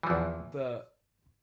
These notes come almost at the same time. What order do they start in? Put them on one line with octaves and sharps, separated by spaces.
E3 F3 E2